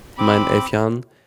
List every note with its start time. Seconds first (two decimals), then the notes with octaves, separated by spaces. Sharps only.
0.18 C4 B5 D6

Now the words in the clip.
in meinen elf Jahren,